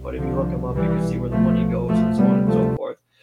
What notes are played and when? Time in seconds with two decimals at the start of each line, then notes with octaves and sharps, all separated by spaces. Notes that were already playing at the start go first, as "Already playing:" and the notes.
Already playing: C2 C3
0.18 D3 F3
0.75 E3 G3
1.03 B1 B2
1.31 F3 A3
1.88 F3 A3
2.17 D2 C3 G3 B3
2.46 F3 A3